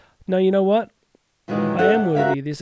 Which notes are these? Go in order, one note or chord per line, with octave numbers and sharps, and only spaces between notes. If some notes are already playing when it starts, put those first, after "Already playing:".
A#2 D#3 E3 F#3 G#3 G#4
A4 C#5 E5 F#5
C3
F#4 A#4 E5 F5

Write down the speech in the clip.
no, you know what? I am worthy of this.